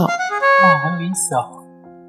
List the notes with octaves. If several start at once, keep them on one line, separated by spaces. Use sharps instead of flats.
F5
F#5
G#4
C#5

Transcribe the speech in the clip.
哇，好有意思哦！